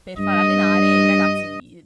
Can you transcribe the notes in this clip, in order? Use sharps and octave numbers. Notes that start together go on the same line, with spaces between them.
G2 D#5